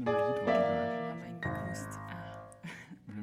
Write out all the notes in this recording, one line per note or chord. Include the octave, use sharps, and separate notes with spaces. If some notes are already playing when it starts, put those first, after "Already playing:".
G#4 D5
A#3 D5 E5
G#1 A#6